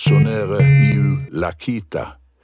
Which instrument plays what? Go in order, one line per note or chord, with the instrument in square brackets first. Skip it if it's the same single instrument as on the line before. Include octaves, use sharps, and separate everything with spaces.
[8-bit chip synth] D3
C#3